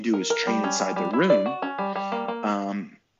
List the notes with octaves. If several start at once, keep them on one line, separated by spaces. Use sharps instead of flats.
A#4
A#4
G3
C#4
G3
G3
E4
D5
F#4
C#4
G3
G3
A#3
A#3